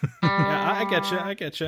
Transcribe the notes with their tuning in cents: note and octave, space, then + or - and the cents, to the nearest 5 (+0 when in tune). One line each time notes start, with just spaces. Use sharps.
G3 +10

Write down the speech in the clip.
Yeah, I, I get you. I get you.